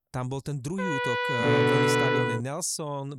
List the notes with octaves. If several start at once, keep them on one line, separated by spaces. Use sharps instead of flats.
B4
B2 D3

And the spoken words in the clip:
tam bol ten druhý útok uh, veľmi stabilný. Nelson,